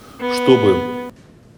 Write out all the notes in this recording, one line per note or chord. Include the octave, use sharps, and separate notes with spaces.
B3